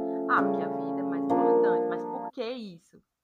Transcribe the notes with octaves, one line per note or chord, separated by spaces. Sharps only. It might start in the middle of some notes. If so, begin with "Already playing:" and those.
Already playing: F3 A3 C#4
C#3 G3 C#4
F3 A#3 D4